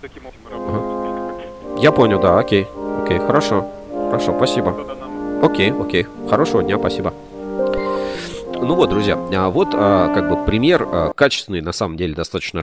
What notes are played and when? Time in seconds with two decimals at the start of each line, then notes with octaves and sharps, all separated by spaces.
0.46 G#3 C4 F4 G#4 C5
1.60 A#3 D4 G4 C5
2.74 G#3 D4 G4 A#4
3.88 G#3 D4 F4 G#4 C5
5.01 A#2 G#3 D4
6.16 D3 G3 A#3
7.29 G3 D4 G4 A#4
8.44 F3 C4 F4 G#4 C5
9.58 C3 G3 D4
10.72 C3 G3 D4 F4 C5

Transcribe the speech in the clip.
Таким образом мы работаем Ага. с. Я понял, да, окей. Окей, хорошо. Хорошо, спасибо. Окей, окей. Хорошего дня, спасибо. Ну вот, друзья, а вот а, как бы пример а, качественной, на самом деле, достаточно